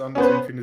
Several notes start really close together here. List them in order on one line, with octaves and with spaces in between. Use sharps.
C#4 B3 C5 B4